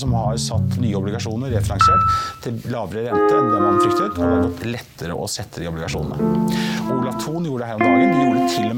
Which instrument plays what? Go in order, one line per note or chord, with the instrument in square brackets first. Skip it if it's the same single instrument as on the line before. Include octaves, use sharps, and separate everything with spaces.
[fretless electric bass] D2 A#2 F3
C#3 A3
G2 C3 F#3
E1 D#2 G#2
[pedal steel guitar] E6
[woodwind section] F3 D#4 D#6 [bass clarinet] G#4
[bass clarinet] F4
F2
[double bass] D2
[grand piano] F3 A3
[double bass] E4
[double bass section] C4 [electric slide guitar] F4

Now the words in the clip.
som har satt nye obligasjoner refinansiert til lavere rente enn det man fryktet, og det er gått lettere å sette de obligasjonene. Ola Thon gjorde det her om dagen. De gjorde det til og